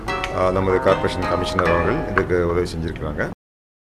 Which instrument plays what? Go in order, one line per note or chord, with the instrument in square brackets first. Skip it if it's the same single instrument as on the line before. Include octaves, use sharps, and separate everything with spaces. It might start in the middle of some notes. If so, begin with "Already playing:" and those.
[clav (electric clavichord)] F#3 [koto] G4 E5
[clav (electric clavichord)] C3
[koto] D#3 B3 C5
[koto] F3 D#4 [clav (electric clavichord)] G#4 D#5
[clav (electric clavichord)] B2 D5 G#5 [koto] G4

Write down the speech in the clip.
நமது கார்ப்பரேஷன் கமிஷனர் அவர்கள் இதுக்கு உதவி செஞ்சுருக்கிறாங்க.